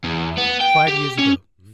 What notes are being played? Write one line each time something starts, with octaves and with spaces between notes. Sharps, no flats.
E2
B3
G5
G4
C#4